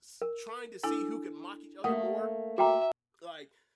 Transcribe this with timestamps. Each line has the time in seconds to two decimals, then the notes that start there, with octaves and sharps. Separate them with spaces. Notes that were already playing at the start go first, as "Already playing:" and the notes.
0.22 A#4
0.83 D4 E4 A4 G#5
1.84 A3 A#3 F#5 D#6
2.58 F#4 E5 G5 A#5 D6